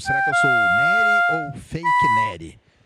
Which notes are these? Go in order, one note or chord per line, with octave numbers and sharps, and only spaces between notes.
G5
F5
B5